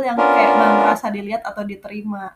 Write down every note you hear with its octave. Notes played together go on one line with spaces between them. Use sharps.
B3 C#4 D4 F4 A#4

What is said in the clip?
yang kayak nggak ngerasa dilihat atau diterima.